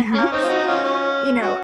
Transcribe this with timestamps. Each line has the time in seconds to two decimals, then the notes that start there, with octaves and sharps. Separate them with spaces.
0.14 C#4
0.25 C#4
0.32 C4 D#4
0.44 F4
0.49 D#4 F#4
0.66 C#4 F4
0.84 C#4
1.42 F#4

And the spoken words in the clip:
Mhm. have you know,